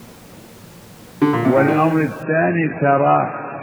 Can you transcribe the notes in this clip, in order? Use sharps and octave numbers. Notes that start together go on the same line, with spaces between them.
D3
A#2
C3
A2
D#3